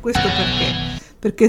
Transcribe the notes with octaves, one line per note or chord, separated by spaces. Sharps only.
B1 F#2 A2 E3 E4 F#5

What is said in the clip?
Questo perché? Perché